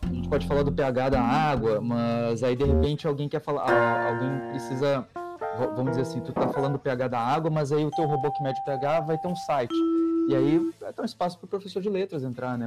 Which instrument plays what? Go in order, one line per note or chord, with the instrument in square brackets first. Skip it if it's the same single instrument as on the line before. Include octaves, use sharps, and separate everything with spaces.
[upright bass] F1 F3
A3 C4
C#3
[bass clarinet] D#2 [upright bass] A3
[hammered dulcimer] A#2 F4 G5
[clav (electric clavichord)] F4
A4 D#5 F5 G5
D#4
E3 A#4
F3 G#3 B3 D4 D#4 F#4
B4 F5 F#5
[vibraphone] G5
E4